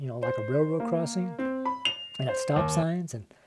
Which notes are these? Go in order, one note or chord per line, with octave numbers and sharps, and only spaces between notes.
C5
A#3
C4
B5
F7
C5
D#2